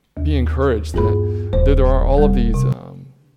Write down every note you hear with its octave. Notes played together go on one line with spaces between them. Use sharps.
D#2
G2 B3 E4 G#4 B5
D#1 C5
G3 A4
C3